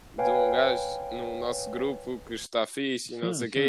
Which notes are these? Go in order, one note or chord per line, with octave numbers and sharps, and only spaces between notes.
B4 C#5 F5 G5 G#5